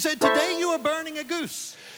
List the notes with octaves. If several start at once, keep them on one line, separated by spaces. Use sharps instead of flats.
E4 A4 C5 E5 C#6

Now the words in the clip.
said, Today you are burning a goose.